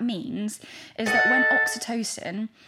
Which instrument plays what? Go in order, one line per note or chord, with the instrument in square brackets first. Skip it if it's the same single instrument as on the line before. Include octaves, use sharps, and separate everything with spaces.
[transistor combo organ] A4 [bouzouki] D#5 F#5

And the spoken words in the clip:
means is that when oxytocin